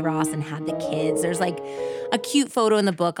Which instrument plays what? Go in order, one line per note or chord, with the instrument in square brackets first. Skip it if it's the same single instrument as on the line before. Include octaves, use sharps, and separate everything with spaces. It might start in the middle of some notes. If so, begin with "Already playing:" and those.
Already playing: [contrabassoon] D#3
D#3
[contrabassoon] E3 [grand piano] D#5
[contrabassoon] D3 [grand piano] C#5
[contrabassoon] D#3 [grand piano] A4
[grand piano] A#4
[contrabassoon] C#3
[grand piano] B4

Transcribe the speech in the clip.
Ross and had the kids. There's like a cute photo in the book.